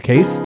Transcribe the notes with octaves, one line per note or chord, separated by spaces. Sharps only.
C#3 F3 B3 D#4 G#4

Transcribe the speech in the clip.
case.